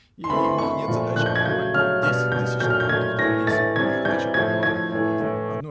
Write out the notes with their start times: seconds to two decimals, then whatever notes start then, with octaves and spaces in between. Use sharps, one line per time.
0.24 C6
0.30 C3 E3 A3 B5
0.44 C6
0.58 C3 E3 A3 C#6
0.88 A#2 F3 A3
1.16 A#2 F#6
1.19 F3 A3
1.26 G6
1.36 G#6
1.45 C#3 F#3 A3 G6
1.74 C#3 F#3 A3 F6
2.03 B2 G3 F6
2.32 B2 G3 G6
2.60 A#2 F#3 A3 G6
2.70 F6
2.80 G6
2.89 A#2 F#3 A3 G#6
3.18 A2 E3 A3 A#6
3.47 A2 E3 A3 A6
3.76 C3 E3 G3 G#6
4.05 C3 E3 G3 G6
4.34 A2 F3 A3 G#6
4.63 A2 F3 A3 G#6
4.92 A2 E3 A3
5.21 A2 E3 A3